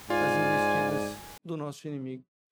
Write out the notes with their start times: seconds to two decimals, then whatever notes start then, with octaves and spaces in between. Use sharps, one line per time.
0.10 G#2 F4 D5 G#5